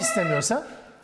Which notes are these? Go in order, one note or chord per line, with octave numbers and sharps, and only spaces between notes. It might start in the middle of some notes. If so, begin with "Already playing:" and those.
Already playing: E5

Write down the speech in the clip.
istemiyorsa